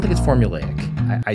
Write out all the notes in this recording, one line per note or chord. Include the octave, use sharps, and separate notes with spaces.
A#1 D4
D2
D#3 E3
A#2 B3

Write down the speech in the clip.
think it's formulaic. I, I